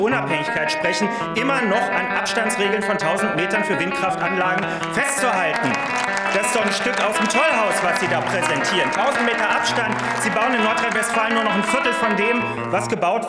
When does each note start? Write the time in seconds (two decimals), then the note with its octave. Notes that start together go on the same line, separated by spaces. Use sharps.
0.12 C#3
0.30 D#4
0.48 A#3
0.66 D#4
0.85 D#4
1.02 A#3
1.21 E3
1.38 E3
1.57 B3
1.74 G3
1.92 B3
2.10 G3
2.29 G3
2.46 B3
2.64 G3
2.82 G3
3.01 G3
3.19 G3
3.37 G3
3.55 D#4
3.73 C#4
3.91 C#4
4.09 E3
4.27 C#4
4.45 E3
4.63 E3
4.81 E3
4.99 C#4
5.18 G3
5.36 C#4
5.53 A#3
5.71 C#4
5.89 B3
6.08 G3
6.26 E4
6.44 B3
6.62 G3
6.80 G3
6.98 B3
7.16 E4
7.34 E4
7.53 B3
7.70 G3
7.88 B3
8.06 B2
8.24 B2
8.42 D#4
8.61 A#3
8.78 D#4
8.96 A#3
9.15 A#3
9.33 D#4
9.50 A#3
9.69 B2
9.86 B2
10.05 A#3
10.23 C#4
10.41 A#3
10.59 E4
10.77 A#3
10.95 A#3
11.14 C#4
11.31 C#4
11.49 E4
11.68 E4
11.86 E4
12.04 A#3
12.21 E4
12.40 A#2
12.58 A#2
12.76 A#2